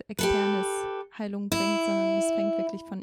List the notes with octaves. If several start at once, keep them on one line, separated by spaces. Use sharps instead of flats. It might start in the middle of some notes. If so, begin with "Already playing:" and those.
G4 A4 B4
E4